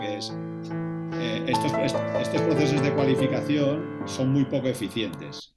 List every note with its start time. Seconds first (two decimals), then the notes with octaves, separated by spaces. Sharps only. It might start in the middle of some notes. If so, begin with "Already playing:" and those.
Already playing: A2 G5
0.29 E3
0.70 E3
1.12 E3
1.53 A2 A5
1.74 E5
1.94 A2 D5
2.15 D5
2.36 E3 A4
2.56 G4
2.77 A2 A4
2.98 A4
3.18 D3 C5
3.60 D3
4.01 G2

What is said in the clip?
Que es, eh, estos, estos procesos de cualificación son muy poco eficientes,